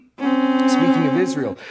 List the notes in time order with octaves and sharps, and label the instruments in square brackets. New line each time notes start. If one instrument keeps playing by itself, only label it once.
[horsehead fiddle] C4 C#4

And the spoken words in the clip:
Speaking of Israel,